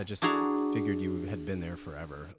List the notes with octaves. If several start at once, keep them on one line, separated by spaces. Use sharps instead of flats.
D4 E4 F#4 G#4 A#5